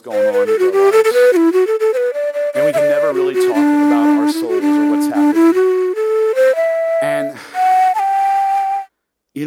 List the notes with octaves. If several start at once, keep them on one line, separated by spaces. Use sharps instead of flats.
C5
B4
A4
F#4
G4
A4
A4
B4
F#4
E4
F#4
A4
A4
C5
B4
D5
D5
D5
E5
D5
F#4
F#4
D4
E4
F#4
D4
D4
E4
F#4
A4
C5
E5
F#5
A5
G5